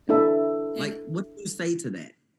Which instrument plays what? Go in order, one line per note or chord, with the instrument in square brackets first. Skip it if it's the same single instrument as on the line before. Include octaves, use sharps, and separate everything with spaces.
[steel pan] D4 E4 A4 E5